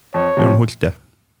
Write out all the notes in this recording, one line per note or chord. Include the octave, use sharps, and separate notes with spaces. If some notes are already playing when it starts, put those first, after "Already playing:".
F2 C#5
C3 F3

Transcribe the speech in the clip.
vi har en Holte.